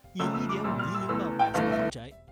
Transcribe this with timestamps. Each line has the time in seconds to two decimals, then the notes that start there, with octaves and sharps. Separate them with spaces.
0.20 C#2 C#3 F3 A3 E6
0.34 E6
0.49 D6
0.64 A#1 A#2 G3 E6
0.79 F6
0.95 E6
1.09 E2 E3 A3 E6
1.39 G5
1.54 G1 G2 E3 A3 F5
1.72 E5